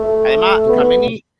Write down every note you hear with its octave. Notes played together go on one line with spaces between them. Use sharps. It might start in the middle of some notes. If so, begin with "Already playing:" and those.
Already playing: A3
B3